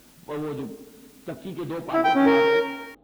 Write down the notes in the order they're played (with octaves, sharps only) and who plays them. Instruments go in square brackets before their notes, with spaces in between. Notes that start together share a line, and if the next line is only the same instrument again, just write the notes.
[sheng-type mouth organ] E4
G5
C#4
A#4